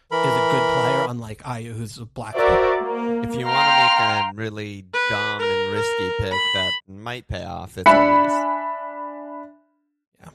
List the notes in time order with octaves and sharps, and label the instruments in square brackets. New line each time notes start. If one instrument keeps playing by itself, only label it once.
[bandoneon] E3 A#4 B5
[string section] F#4 A#4 C5 D5 E5
A#3
F5 G5 A#5 C6 F6
[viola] B4
A#4
A#4
B5
[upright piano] D4 E5 G#5 B5 F#6 C#7